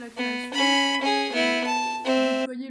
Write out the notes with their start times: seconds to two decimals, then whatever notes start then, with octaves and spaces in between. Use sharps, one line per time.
0.17 B3
0.53 C#4 B5
1.00 C#4 G#4
1.32 B3 E4
1.66 A5
2.04 C4 E5